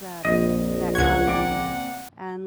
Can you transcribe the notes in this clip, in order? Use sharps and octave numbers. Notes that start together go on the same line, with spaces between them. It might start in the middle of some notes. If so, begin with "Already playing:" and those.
A#1 F2 D#5
C#2 F#4 F#5 G#6
A#3 C4 D5